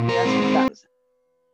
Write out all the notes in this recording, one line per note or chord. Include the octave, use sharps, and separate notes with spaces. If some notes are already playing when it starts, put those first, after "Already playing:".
Already playing: A#2
A#4
G#3 C4
C4